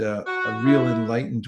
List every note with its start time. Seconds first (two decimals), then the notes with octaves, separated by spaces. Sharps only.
0.27 F#4
0.65 E4